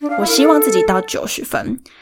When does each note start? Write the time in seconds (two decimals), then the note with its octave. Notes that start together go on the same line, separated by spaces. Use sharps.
0.01 D4
0.10 F5
0.19 E4
0.28 A#4
0.37 A4